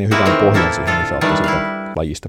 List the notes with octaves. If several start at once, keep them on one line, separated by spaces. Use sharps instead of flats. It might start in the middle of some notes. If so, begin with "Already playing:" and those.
G#3 A#3 E4 F#4 G4
D#3 E3 C4 A#4
A2 A#3 E4 A4 E5
D3 F4 A4
D#3 E3 G3 D4
E4 B4 F5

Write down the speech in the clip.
ja hyvän pohjan siihen ja saatte siitä lajista